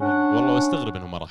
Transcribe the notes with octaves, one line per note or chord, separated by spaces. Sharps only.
C#4 D4 F#5